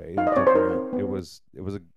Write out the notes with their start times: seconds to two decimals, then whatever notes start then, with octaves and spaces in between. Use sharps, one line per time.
0.17 D#4 F5
0.27 D#5
0.32 D5
0.37 C4 C#5
0.47 C5
0.55 D#4 A#4
0.75 C4
0.93 B3